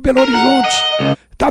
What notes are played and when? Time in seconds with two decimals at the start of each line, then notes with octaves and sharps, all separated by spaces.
0.18 A#4
0.35 F#5
0.64 D#5
1.00 C#2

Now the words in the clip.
Belo Horizonte, está